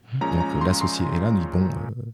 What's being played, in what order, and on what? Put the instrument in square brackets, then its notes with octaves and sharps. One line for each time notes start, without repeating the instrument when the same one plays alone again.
[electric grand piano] A#2 F3 G#3 C#4 A#5
A#5
C6
C6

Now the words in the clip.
Donc euh, l'associé est là, nous dit bon, euh,